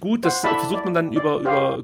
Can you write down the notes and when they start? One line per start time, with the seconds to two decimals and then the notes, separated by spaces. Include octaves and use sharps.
0.23 C5 F#5
0.44 E4 A4 D5 E5 A5 B5
0.74 D5
1.16 D5
1.45 G4 C5 F5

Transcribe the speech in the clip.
gut. Das versucht man dann über, über